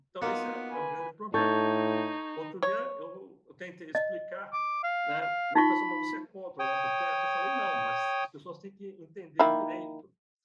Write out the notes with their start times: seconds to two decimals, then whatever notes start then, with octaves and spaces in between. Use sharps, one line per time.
0.22 A#3 B3 D#4 F4 F#4
0.71 B4 G#5
1.34 A2 D#4 A4 C#6 G6 G#6
2.63 C#5
3.95 D#5
4.53 D6
4.83 F5
5.21 F5
5.55 D#4 F4 B5 C#6
6.59 C#5 G5 D#6
9.39 D#3 A#3 E4